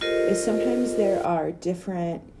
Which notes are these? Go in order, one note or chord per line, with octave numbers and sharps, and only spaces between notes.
F4 G4 A4 A#4 C5 D#5